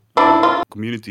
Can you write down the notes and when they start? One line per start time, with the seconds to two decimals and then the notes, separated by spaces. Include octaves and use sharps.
0.17 D4 E4
0.43 F4